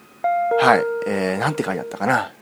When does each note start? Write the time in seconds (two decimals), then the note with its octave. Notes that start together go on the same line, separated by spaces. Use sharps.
0.24 F5
0.51 A#4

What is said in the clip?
はい。えー、なんて書いてあったかな。